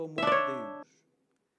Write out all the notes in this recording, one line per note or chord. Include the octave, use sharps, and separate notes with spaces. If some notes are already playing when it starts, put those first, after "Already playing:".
D4 C#5 D5 E5